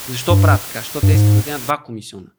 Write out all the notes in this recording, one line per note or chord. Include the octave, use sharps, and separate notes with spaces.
G2
G2
G#2